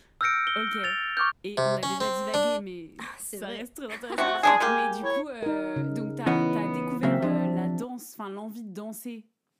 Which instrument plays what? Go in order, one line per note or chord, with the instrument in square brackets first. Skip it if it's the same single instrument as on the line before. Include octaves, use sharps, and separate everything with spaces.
[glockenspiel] E6 F6 G6 A#6 C#7 D7
G7
A6 F7
C#6 D6 F6 G6
[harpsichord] C3
C#4
C4
D4
[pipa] C3 F#4 [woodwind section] A3
[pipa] G#3 D4 G#4 [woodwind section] G#5
[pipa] G#3 A#3 G4
[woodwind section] E4 C#5
[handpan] D#4 A#4
C#3
[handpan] E3 [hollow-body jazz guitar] B3 C#4 D#4
[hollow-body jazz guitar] C#3 F#3 A#3 [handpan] C4 E5
[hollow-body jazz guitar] F3 [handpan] D4 G4